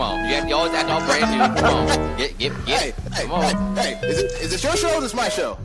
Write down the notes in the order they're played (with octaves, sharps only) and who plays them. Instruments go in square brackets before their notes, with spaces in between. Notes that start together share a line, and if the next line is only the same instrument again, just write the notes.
[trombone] E4 [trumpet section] G#5
[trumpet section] G#4 B4 F5
[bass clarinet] A3 [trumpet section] D#4 D#5 A5
[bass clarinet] D#2 [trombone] D#3 [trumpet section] E4 G#4 A4
[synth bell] F#3
G3
E5
B4
E7
G#4
D#5